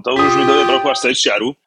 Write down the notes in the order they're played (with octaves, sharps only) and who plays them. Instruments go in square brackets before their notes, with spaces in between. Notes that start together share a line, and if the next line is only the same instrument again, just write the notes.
[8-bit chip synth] F4 G4 [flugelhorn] G5 [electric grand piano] D#6 B6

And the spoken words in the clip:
To už mi dojde trochu až cez